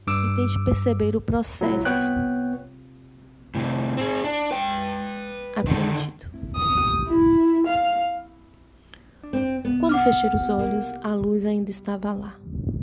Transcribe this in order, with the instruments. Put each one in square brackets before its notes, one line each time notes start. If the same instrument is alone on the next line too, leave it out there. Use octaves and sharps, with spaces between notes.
[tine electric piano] G2 D6 E6
F#3 E4
B3 C#5 G5 F#6
[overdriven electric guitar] A2 C3
C4 G#4
D4
B4 G5
D3 D#3
[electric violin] D#6
E4
F5
[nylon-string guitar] C4
B3
[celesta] F#5 D6 F6
[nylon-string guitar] A#3